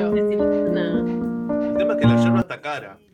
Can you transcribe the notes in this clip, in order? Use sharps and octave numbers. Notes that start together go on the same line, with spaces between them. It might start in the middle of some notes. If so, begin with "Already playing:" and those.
Already playing: G#3
G#3
D4
F3
A#3
A#3
D4
D5
A#2